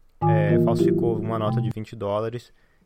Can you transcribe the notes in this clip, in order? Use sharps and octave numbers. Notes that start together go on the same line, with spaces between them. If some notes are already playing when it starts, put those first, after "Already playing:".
G#2 D#3 F4 G#5 D6
E3 F3 A#3 F4 A#4 D#5
F#3 E4 F4 G4
B2 A3 G5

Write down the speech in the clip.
é, falsificou uma nota de 20 dólares